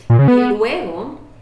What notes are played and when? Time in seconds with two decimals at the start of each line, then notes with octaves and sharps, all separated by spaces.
0.10 A#2
0.19 C#3
0.28 B3